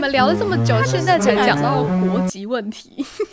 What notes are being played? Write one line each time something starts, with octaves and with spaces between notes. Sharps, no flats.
G#2
A#2
C3
G#3
D3
F#3